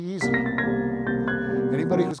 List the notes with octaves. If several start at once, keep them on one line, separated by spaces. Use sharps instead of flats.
C2 B2 G3 A#3 B6
A#6
A6
G#6 A#6
C2 B2 G3 A#3
C2 B2 G3 A#3 G6 A6
F#6 G#6
C2 B2 G3 A#3
C3 D#3 F#3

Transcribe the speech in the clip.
easy. Anybody who's